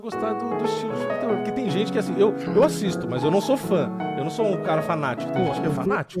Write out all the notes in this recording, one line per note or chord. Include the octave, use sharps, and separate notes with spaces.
A2 G#3 B3 F#4
D#3 A3 G#4
A4
A4
B2 G#3 B3 C#5
C#5
D#5
E5
B2 G#3 B3 F#5
C#3 F#3 B3
C#3 E3 B3
C#3 E3 G#3
A2 G#3 B3
G#5
D#3 A3 A5
G#5
A2 F#3 A3
D#3 A3 F#5
D#3 G#3 B3 E5
D#5
C#5
A2 E3 A3 D#5
C#3 E3 B3 E5
E5
F#5
G#5
C#3 F#3 A3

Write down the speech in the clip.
gostar do, do estilo de filme de terror. Porque tem gente que assim, eu, eu assisto, mas eu não sou fã. Eu não sou um cara fanático. Tem Pô, gente que é fui- fanático.